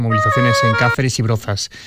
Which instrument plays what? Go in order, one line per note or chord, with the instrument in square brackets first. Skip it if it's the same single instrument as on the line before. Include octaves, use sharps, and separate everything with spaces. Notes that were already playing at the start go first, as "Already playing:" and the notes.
[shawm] D#5
C#5
A#4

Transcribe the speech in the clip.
Movilizaciones en Cáceres y Brozas.